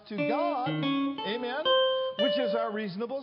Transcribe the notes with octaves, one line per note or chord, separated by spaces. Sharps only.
D4
D#3
C#4
A4
C5
D5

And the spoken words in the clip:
to God. Amen? Which is our reasonable